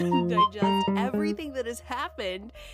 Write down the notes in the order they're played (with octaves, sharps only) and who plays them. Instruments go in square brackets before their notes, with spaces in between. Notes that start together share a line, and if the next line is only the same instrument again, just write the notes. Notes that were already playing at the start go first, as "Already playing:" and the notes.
Already playing: [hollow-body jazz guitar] F3
[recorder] A#5
C6
[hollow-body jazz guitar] G3 [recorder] A#5
[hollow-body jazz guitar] G3
G#3